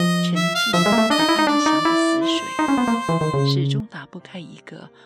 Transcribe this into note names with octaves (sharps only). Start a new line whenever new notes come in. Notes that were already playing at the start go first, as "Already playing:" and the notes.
Already playing: F3 D#5
E5
F5
F3 E5
G#3
A#3
A3
D4 D#5
D#4
E4
D#4
D4 D5
D#4
E4
C5
D#4
C#4
B3
A#3
E3
D#3
C#3